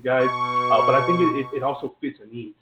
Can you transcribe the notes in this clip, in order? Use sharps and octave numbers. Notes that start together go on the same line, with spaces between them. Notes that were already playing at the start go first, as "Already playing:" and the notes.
B2 C#6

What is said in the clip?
guys. Uh, but I think it, it, it also fits a need.